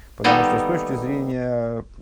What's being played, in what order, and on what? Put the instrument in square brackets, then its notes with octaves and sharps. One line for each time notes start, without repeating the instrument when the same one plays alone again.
[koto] D#3 G3 A#3 B3 D#4 A4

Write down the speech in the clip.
Потому что с точки зрения,